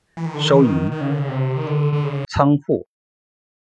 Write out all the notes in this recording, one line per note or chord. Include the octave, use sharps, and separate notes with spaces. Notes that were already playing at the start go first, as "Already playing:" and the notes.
E3
D#3
D3
D#3
E3
D#3
D#3
C#3
D3
C#3
C3
D#3
D3
D3
C#3